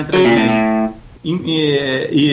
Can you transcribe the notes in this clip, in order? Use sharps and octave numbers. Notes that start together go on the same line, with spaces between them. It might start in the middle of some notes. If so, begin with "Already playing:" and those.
F#3
A#2
A2
A2